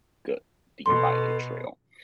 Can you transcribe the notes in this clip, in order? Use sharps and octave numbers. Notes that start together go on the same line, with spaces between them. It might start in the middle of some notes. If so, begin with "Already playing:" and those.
B2 A4 C6